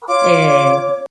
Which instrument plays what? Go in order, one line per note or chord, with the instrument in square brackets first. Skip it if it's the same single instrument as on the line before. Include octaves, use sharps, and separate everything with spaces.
[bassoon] F4 [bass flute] C#5 [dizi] D6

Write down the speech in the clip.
Eh,